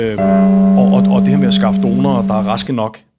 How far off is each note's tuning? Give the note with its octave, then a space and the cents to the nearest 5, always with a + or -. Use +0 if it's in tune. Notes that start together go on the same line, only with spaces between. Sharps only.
G3 -20 G#4 +0 E5 +40